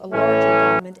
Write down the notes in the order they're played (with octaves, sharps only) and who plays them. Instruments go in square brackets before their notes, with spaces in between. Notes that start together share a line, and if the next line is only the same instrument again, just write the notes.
[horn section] A2 E3 A3 C#4